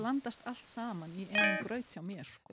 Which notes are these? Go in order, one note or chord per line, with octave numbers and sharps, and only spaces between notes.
D#4 D5 D#5 G#5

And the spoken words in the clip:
blandast allt saman í einum graut hjá mér sko.